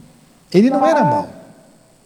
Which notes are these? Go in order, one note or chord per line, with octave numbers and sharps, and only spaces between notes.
C4
C4
D4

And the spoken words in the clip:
Ele não era mau.